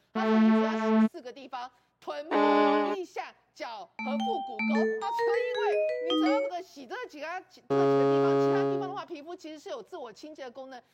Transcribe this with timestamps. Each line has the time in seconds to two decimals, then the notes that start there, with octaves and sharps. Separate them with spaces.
0.15 A3
2.31 G#3 D4
3.99 A3
4.20 G5
4.59 A3
4.75 A4
5.02 A#5
5.19 A#4
5.34 B4
5.55 G#4
5.72 D#5
5.89 B4
6.10 D#4
6.26 C#5
7.71 C#3